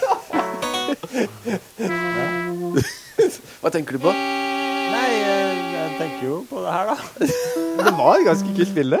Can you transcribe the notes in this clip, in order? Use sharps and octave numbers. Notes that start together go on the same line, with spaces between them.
F#3 A3 E4
B3 D#4 C#5
F#4 C#6
F3 E4 F4
C#4 G4
B4
E4
G#5
B5
G3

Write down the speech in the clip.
Ja. Hva tenker du på? Nei, jeg, jeg tenker jo på det her, da. Det var et ganske kult bilde.